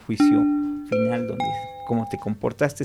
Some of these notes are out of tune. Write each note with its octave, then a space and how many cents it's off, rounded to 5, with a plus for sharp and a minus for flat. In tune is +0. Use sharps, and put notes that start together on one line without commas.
D4 -5
C5 -45
G5 +45